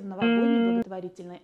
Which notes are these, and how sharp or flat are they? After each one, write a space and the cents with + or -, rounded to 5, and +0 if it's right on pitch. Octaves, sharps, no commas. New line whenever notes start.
A#3 -5